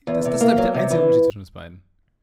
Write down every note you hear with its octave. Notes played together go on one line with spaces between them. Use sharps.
E2
C3
A#3
F#3
C3
E3